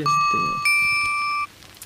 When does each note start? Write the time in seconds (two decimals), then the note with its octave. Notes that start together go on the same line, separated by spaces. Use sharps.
0.06 D6
0.65 D7